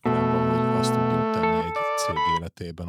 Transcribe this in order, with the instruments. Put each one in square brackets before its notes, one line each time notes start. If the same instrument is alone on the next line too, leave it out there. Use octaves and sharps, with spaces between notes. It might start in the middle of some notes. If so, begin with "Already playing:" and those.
[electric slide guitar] B2 [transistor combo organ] A3
[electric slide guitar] A4
[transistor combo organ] D5
B5